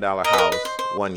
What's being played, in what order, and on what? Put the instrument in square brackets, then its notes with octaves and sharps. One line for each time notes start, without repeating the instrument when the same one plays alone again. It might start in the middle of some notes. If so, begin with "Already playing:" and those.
[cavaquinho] A#4 [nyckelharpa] D#5
[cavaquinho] B4
A#4
B4
C5
C5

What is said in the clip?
dollar house one